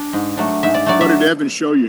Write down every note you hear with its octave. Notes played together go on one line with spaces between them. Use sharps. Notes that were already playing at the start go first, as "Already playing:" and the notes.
Already playing: D4
G#2
F#3 A3 D4
G#2 E5
D5
F#3 A3 D4 D5
E5